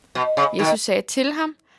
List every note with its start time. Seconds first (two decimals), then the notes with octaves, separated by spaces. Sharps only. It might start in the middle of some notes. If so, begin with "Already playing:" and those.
0.15 B2
0.37 C#3
0.59 B2 D#3